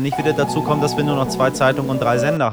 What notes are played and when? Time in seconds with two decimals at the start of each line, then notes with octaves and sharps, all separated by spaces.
0.12 F#5
0.18 B2 G#5
0.33 F#3 A3
0.43 G#5
0.48 B2 A5
0.63 F#3 A3 F#5
0.79 B2 G#5
0.94 F#3 A3
1.09 B2 B4
1.24 F#3 A3
1.39 D3
1.54 A3
1.69 D3
1.84 A3
1.92 D5
1.99 D3 C#5
2.14 A3 D5